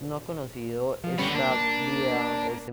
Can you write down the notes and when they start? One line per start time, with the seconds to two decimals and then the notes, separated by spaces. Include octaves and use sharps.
1.04 F3
1.19 D3 G3 B3 C#4
1.35 A#3 D4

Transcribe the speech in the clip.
no ha conocido esta vida o este